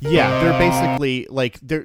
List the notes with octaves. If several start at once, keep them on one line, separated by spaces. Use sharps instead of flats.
A#4
C3 C5
D#5
F5
A#5
F5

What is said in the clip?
Yeah, they're basically like there.